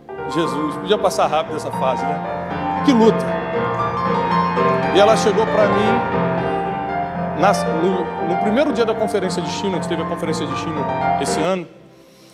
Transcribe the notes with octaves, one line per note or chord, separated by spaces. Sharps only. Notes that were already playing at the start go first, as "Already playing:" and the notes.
G4
D2 A#4
C6
D3 F3 A#3 D6
C6
D2
C3 G3 A#3
C2
A#2 A#3
F2 A#5
G5
F3 A#3 F5
F1 D5
F2 D3 G5
F2 C6
C3 F3 A#3
C2
A#2 F3 A#3
F1 D6
C6
F2 F3 A#3
A#5
F2 C6
C3 G3 A#3 C6
G1 G5
F2 F3
A#1
D5
A#2 G3 A#3 C5
G4
F1 A#4
F2 C3 F3 A#3
D2 G4
D3 G3
F1 F5
F2 C3
F2 F5
D5
F3 A#3 A#4
G4
F2 A#4
G5
C3 G3 A#3 G5
F5
D2 D5
C3 G3 A#3
G1 F5
F2 F3 A#3
G1 A#5
F2 C3
A#1 C6
A#2 F3 A#3
G1 D6
F2 C3 A#5
G5
F1 F5
D3 G3 A#3